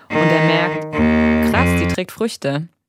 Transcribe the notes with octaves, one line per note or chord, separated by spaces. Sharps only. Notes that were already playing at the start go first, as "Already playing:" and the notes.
D#3
D#2
F2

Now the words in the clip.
und er merkt, krass, die trägt Früchte.